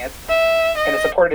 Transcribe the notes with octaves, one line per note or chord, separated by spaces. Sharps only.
E5
D#5